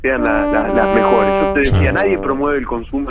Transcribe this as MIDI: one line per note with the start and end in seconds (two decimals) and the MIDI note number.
0.18 0.63 62
0.64 1.56 55
1.62 2.33 43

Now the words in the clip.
sean la- la- las mejores. Yo te decía, nadie promueve el consumo